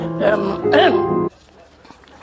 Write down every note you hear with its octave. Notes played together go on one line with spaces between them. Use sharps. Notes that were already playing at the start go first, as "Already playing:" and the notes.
Already playing: E3 A3 C#4 F4 C5
A3 C#4 F4
G#2 F#4 G#4
F4 G4
E3 G3 B3 D#4